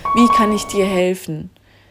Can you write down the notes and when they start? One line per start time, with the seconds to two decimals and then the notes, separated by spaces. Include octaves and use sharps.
0.05 C#6
0.18 C#6
0.30 C#6